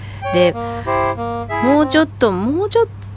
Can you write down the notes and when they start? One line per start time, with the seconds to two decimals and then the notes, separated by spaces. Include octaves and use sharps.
0.22 C#5 G5
0.54 A#3
0.86 E4 G4 C5
1.17 A#3
1.49 E4 G#4 E5
1.80 C4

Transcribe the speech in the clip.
でもうちょっともうちょっ